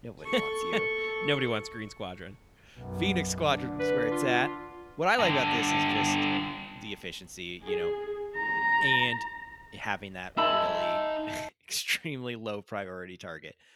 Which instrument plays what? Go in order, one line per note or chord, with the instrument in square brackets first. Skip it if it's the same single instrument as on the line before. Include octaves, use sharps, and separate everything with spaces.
[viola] A4 C#6
[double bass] B1 F#2
D3
[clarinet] B4
F4
[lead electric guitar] G2 D3
[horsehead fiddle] G#4
A#5
[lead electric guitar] D#4 C6 [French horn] D#5 [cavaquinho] E5 B5 [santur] G#5 A5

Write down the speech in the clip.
Nobody wants you. Nobody wants Green Squadron. Phoenix Squadron is where it's at. What I like about this is just the efficiency. You know, and having that really extremely low priority target.